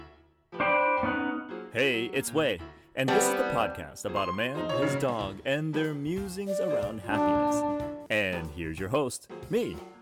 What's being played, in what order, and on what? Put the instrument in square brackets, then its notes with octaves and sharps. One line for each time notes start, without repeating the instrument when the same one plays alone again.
[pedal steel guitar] D4 C5 D5 G5 B5
B3 C#4 D#4 F#5
[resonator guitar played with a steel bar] G3 [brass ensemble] B3 [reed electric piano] C4 A5
[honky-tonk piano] C6
D#4
C#5
C#3
[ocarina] D5
[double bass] D4